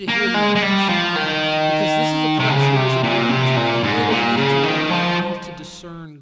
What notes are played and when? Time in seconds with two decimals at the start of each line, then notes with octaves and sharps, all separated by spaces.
0.08 A#3
0.34 G#3
0.55 G#3
0.62 G3
0.88 F3
1.15 D#3
2.39 C3
2.49 C#3
2.76 C3
3.03 A#2
3.29 C3
3.56 A#2
3.83 G#2
4.10 A#2
4.37 C#3
4.63 D#3
4.90 F3